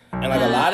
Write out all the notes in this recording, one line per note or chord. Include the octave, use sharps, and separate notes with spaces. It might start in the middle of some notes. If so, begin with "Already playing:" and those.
B1
B2 A#3 C#4